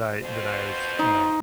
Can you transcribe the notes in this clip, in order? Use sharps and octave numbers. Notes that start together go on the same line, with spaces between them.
F2 B2 C5
D#4